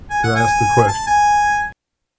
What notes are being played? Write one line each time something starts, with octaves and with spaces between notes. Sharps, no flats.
G#5
F#5
G#5
A5
G#5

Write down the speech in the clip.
to ask the question.